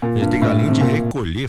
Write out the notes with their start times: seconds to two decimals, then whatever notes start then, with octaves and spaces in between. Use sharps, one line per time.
0.02 A#2
0.22 G2
0.42 A2
0.68 C3
0.81 A#2